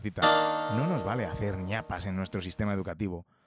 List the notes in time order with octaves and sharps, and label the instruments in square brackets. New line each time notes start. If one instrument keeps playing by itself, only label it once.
[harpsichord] D#3 A#3 D4 D5 F5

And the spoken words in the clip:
cita. No nos vale hacer ñapas en nuestro sistema educativo,